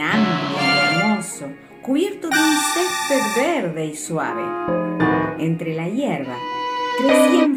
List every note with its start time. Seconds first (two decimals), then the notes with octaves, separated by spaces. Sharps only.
0.12 D3 F#3 G#3 E5
0.56 D5 F5 F6
2.31 G5 A5 D6 F#6 G6 A#6
4.25 F4 G#4
4.68 F3 D#4 C5
5.00 D1 D#3 F#4 B4 A6
6.29 B4
7.09 C4 D4 D#5 D6